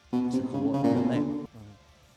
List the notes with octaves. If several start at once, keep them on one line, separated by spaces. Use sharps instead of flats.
B2
C3
C#3
C#3
A#2
B2
D3